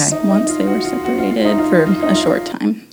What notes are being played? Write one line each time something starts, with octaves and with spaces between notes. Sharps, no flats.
D#4
D#4
F4
F#4
F4
F#4
F4
F4
D#4
F4
F4
D#4
F4